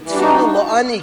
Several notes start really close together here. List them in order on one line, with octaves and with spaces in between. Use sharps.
E3 G3 D4 F#4 D#4